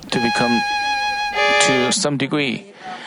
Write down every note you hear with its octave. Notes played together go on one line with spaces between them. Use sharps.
G#5
G#4 D5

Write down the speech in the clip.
to become to some degree.